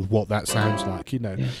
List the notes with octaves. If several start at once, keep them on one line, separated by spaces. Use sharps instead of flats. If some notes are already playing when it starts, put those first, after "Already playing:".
C#3 F3 G3 G4 C5 D5
E4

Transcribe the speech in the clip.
with what that sounds like, you know, yeah.